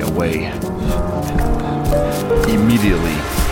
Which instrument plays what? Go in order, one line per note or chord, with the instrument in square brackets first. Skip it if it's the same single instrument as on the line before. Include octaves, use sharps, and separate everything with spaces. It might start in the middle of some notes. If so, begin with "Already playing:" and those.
Already playing: [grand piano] D#3 G3
A1
F2
F#3
F2
D3
A#3
D3
[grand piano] B3 [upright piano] D5
[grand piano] G3
[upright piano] A#4
[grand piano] D#2